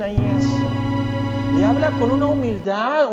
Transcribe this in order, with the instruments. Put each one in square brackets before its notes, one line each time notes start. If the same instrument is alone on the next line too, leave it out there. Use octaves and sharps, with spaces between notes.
[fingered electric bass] G#2 B2 B3 [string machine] C#4 B5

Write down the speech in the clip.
ahí eso. Le habla con una humildad,